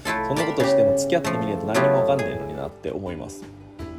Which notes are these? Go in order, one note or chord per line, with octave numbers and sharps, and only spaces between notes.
A3 E4 F4 A4
A#4 D5 G5 A5 B5 C6
C#3 G4
F3 A3
F#3 A3 B3 E4 F4 G4
G#4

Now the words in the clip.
そんなことしても付き合ってみないと何にも分かんねえのになって思います。